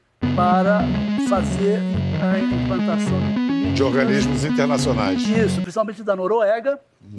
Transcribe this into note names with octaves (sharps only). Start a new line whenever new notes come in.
F#2 C#3 B3
G#3
F#3
F#3
D#2 C#3 B3
F#3
G#3
G#3
C#4
B3
D#2 C#3 G#3
F#3
F#2 C#3
D#3
F#3
G#3
B3
C#2 B2
G#3
G#3
F#2 C#3 F#3
G#3
B3
C#4
F#2 C#3
B3
G#3
C#2 C#3 B3
B3
D#2 C#3
C#4
B3
G#3
F#2 C#3 F#3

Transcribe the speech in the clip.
para fazer a implantação de políticas... De organismos internacionais. Isso, principalmente da Noruega uhum.